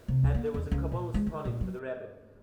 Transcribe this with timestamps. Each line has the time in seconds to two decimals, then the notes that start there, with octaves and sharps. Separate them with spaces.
0.08 C3
0.23 C#2
0.35 A#3
0.54 E2
0.72 C#2
0.92 A#2
1.14 G#3
1.27 D3
1.45 A#2
1.61 F#3